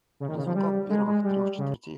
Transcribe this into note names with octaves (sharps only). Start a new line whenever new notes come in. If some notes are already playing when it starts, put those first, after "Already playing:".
C#3
D#3
C#3
F3
G3
G#3
G#3
G3
C#3